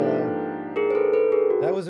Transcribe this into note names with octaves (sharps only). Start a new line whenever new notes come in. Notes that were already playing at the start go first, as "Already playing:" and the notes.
Already playing: G#2 F3 A#3 D4 G4 A4 B4
G#4 A#4
C5
A4 B4
A4 B4
G#4 A#4
F#4